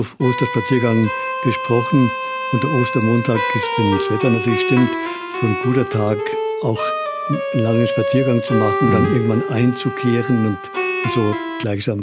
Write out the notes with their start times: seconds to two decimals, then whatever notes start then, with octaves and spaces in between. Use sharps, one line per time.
0.21 B4
1.06 C5
3.35 B4
3.63 A#4
3.92 G4
4.20 F#4
4.49 F#4
4.77 E4
5.06 F4
5.34 F#4
5.63 G4
5.91 G#4
6.19 A4
6.76 D#5
7.06 D5
7.34 C#5
8.48 G4
9.04 G#4
9.33 G4
10.75 F#4
11.04 F4
11.32 E4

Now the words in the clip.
Osterspaziergang gesprochen. Und der Ostermontag ist, wenn das Wetter natürlich stimmt, so ein guter Tag, auch einen langen Spaziergang zu machen, mhm. dann irgendwann einzukehren und so gleichsam